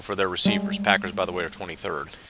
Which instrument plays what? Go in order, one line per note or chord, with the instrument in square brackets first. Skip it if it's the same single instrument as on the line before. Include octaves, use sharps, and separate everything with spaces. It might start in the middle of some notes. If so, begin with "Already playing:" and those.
[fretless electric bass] G3 G#3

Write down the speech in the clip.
for their receivers. Packers, by the way, are 23rd.